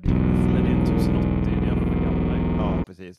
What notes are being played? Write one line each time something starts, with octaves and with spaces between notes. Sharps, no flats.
E1 B1